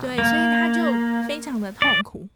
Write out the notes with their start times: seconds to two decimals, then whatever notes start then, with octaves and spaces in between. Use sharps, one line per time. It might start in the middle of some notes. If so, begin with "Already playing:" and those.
0.18 A#3
1.82 D5